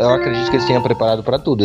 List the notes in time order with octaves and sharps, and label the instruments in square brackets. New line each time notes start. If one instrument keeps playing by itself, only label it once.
[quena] F4 [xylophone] D5
[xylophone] F5
G5
A#5
A5
A#5
A5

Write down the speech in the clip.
Eu acredito que eles tenham preparado para tudo.